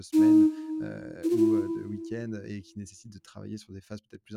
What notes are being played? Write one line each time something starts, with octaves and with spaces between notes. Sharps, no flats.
D#4
E4
F4
E4